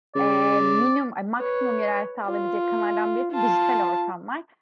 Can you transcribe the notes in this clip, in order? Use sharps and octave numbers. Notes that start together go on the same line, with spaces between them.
C#3 D5
B4 C#5
F4
F4 A5